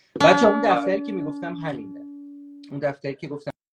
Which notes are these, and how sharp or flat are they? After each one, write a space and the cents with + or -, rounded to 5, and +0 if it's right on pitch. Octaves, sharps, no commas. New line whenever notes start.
D4 -45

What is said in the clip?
بچه اون دفتری که می‌گفتم همینه. اون دفتری که گفتم